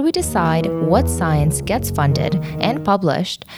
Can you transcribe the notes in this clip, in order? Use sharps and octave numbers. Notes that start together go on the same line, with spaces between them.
D#2
E3
E2
C#2
F#1
D#3
D#3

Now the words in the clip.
we decide what science gets funded and published